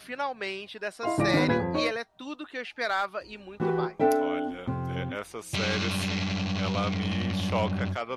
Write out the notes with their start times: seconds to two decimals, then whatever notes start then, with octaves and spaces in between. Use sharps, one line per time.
1.03 E4 D#5 F5 C6
1.18 C#2 E3 D5 D6 A#6 D7
1.34 D#3 B3
1.47 D#1 A#2 B4 G#6 B6
1.60 F2
1.74 D#4 C#5 C#6
3.60 E3 F#4 G4
3.99 C4 D4 A4 E5 G5
4.67 F2 C3
5.54 F#2 G3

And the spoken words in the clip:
finalmente dessa série e ela é tudo que eu esperava e muito mais. Olha, é- essa série, assim, ela me choca a cada